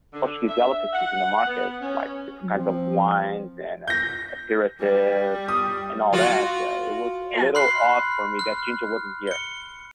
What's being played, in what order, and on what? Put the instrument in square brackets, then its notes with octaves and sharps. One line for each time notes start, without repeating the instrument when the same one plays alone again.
[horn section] D3
E5
F#5
B3
C#4
[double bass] F3 [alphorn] C4
[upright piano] G6 A#6
[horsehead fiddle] G3
[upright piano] D#6
[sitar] F4 F#4
[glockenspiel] B5 C6 F6 F#6 C7
F6 F#6
C#7 G7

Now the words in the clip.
Portuguese delicacies in the market, like different mm-hmm. kinds of wines and aperitifs and all mm-hmm. that. Uh, it was yeah. a little odd for me that ginja wasn't here.